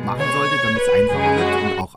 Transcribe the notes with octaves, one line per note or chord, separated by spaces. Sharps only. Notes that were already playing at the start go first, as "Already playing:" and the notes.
Already playing: B2 G#3
C#5
B4
F#2 C#3 G#3 G#4
F#4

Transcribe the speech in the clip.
machen sollte, damit es einfacher wird und auch